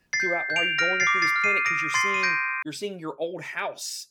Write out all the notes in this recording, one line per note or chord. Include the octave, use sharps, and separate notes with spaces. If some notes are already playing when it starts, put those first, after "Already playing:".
A6 C7
G6
G6
D7 F7
F6 A#6 D7
A6 C7
D6
A6 C7
F6
C7 D#7
D#6 A#6 D7
C6 A6 C7
D#7
G6 A#6 D7